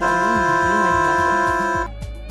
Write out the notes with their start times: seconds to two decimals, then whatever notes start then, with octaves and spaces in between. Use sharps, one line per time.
0.01 E4 F4 C5